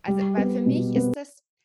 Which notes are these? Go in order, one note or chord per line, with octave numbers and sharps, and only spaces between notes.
G3
B3
B2
B3